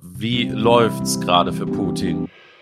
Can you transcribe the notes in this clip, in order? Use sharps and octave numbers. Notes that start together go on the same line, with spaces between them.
C3
G3 C4 E4
C3
G3 C4 E4
E3
G3 C4
E3
G3 C4
E3
G3 B3 D4 G4
E3
G3 B3 D4 G4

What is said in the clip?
Wie läuft's gerade für Putin?